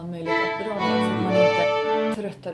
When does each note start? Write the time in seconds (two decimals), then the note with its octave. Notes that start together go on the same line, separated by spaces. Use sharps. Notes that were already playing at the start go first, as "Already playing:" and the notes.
0.26 E4 A4
0.78 A2 F#3 A3 D4 F#4 B4
1.30 A4 D5
1.82 A3 D4